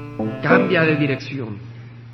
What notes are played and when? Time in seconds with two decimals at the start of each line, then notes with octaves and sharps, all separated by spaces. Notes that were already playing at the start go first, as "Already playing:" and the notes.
Already playing: D3
0.19 A2 C3
0.49 D3 F3 B3 D4
0.79 C3 E3